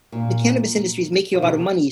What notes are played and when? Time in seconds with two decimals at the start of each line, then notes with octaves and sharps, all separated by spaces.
0.12 A#2
1.35 F3
1.42 C3 D#3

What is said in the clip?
the cannabis industry is making a lot of money.